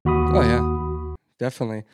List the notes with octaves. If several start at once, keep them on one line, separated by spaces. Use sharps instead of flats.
D#2 F#4 B5 D#6